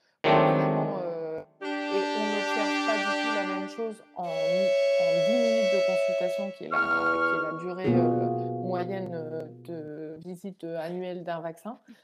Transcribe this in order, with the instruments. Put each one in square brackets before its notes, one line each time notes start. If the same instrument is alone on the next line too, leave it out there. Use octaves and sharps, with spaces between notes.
[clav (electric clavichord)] D#3 F#3 G#3 A3 C4 D4
[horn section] D4 G4
[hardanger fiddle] C#5 E5
[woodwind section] E2 C#6 F6
[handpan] B2 A#3 B3 F4 F#4 G#4